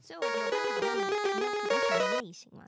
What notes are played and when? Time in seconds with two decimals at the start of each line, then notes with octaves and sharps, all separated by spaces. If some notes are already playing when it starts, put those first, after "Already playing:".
0.22 A#4 C#5
0.52 G#4 B4
0.82 G4 A#4
0.97 G4
1.12 G#4
1.26 G4
1.41 G#4
1.70 A#4 C#5
1.91 E5
2.00 B4 D#5